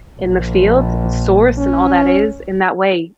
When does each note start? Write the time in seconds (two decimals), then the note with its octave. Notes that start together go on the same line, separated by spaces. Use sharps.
0.18 A#1 A#2
1.58 C#4